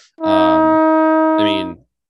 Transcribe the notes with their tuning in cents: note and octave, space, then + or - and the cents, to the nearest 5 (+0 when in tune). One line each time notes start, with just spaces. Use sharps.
D#4 +30